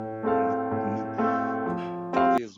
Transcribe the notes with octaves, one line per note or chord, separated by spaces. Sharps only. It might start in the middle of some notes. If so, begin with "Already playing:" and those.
Already playing: A2
A3 C4 A4 F5
A2
A3 C4 A4 F5
F3
C4 G4 F5